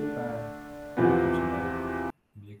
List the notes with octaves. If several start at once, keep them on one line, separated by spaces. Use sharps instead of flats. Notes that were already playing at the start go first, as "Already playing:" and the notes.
Already playing: D3 A3 D4
E2 C3 F3 B3